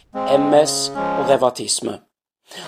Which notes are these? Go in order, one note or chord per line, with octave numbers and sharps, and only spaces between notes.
G#3 C4
C#3
F3 G#3 C#4